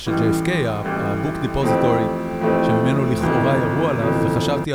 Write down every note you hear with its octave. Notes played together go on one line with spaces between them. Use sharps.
A1 A2 E3 G3
A1 A2 E3 G3
F2 E3 A3 C4 G4
F2 E3 A3 C4 G4
G1 F2 E3
G1 F2 E3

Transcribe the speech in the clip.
של JFK, ה-book depository, שממנו לכאורה ירו עליו, וחשבתי